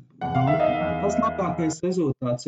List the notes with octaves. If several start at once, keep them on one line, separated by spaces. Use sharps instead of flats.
E2 F#5
F5
D#3 E5
D#5 F5
E2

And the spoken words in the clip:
nav pats labākais rezultāts.